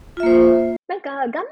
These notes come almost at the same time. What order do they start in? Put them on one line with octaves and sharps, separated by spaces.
F4 E5 A#3 C5